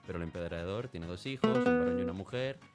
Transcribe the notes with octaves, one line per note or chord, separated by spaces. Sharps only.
A3
B3
B3